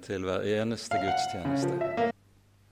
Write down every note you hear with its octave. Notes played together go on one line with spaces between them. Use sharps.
F5
F#5
C#3
F3
E5
A#3